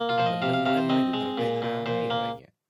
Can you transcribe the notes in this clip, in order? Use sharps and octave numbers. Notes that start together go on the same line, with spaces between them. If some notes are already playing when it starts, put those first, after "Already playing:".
Already playing: A#3
F4
F3 C5
D#5
C3 F5
F5
C3 F5
C5
C4 D#5
G#3
A#2
A#2
A#2 C5
A#3